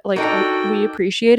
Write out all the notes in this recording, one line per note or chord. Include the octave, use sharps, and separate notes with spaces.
D4 D#4 F#4 A4 A#4 G5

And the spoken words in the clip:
like, w- we appreciate